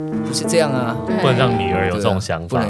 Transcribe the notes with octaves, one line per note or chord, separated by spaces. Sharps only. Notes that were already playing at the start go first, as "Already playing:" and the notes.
Already playing: D#3
A2
A3
A2
F#3
D#2 G4 G5
F3